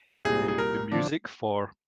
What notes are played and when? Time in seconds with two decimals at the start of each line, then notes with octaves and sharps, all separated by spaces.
0.25 C2 A#2 G3 G#4
0.48 G#4
0.58 A#4
0.91 D3 F3 D4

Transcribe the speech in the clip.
uh, the music for